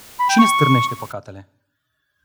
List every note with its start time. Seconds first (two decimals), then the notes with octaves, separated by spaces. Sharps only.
0.19 B5
0.29 G5
0.39 C#6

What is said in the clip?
Cine stârnește păcatele?